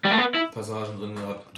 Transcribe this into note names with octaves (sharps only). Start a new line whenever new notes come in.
G3
A3
B3
E4